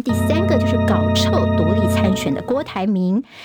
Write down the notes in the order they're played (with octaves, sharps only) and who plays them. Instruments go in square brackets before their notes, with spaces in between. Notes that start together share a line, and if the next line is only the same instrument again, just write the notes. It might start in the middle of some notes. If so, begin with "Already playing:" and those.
[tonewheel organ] F#2 B2 A3 D#5 A#5